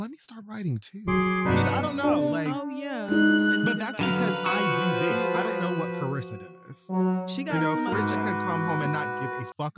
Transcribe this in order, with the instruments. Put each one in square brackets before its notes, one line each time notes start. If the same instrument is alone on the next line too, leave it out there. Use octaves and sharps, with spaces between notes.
[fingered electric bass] F#3 [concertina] G#4 C6 D6
[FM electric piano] G2 C3 [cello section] G3 B3 F#4 [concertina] D4 D#4 B4
[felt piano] D4
[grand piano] G#3 D#4 [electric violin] F#6
[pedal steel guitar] D3 F#3 F5 [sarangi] B4
[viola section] F3 [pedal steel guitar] F#4
[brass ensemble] F#3
[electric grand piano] D#4 [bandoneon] A#4
[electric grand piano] G#2 [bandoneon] F#4 B4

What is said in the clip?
let me start writing too. You know, I don't know, Mm, like, oh yeah. Like but that's vibes. because I do this. You- I don't know what Carissa does. she got You know, Carissa could come home and not give a fuck